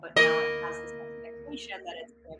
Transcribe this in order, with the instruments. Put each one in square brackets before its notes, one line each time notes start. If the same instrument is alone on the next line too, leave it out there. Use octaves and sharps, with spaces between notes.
[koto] A#3 E4 A#4 [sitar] D#5